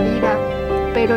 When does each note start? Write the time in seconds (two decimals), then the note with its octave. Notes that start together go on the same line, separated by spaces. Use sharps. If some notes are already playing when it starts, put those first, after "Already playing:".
Already playing: G1 G2 D3 G3 D5
0.23 C5
0.70 G4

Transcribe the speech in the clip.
vida, pero